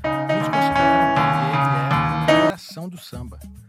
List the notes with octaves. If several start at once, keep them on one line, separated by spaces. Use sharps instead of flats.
C#3 D#4
D#4
D#2
C#4
E3 C#4
D#2
C#3
D#2
E3 D#4